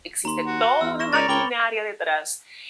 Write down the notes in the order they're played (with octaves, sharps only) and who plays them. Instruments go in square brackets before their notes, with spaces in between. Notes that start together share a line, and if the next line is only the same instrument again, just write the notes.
[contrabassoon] D#2 [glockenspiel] A#5 C6
[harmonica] F#4
[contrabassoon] E2 [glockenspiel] E6 F6
[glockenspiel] C#6 A#6 E7
[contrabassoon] C#2 [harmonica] A#4 C#5 D5 [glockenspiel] A6 C#7 F7
[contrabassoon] C#2 [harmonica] A#4 C#5 G5 [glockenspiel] B5 D6 G7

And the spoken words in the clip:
Existe toda una maquinaria detrás